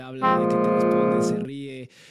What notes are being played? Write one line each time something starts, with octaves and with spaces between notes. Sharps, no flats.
A#2 F3 G#3 C4